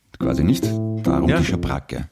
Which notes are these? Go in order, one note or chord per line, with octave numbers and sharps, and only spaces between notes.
F3 C4 E4
A2
F3 C4 E4
F2